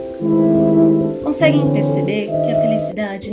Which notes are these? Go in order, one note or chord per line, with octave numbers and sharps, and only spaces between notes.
D#3 G#3 A3 C4 E4
D3 E3 C4 C#4
D#3 D#5 E5